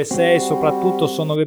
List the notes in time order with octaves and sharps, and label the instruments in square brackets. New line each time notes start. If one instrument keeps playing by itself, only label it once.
[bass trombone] G3 [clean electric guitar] C4 [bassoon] F#4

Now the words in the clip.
e 6 soprattutto sono le